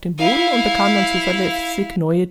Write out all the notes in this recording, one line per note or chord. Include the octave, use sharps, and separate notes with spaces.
E4 F5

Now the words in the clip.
den Boden und bekamen dann zuverlässig neue